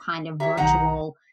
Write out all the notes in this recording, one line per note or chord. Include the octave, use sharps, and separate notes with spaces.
G4 C#5 E5 A#5
B1 D#3 D#4 F#5 A#5